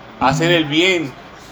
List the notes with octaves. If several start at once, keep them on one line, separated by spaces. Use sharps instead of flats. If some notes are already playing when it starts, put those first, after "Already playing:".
D#3 B3 C4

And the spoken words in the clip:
a hacer el bien,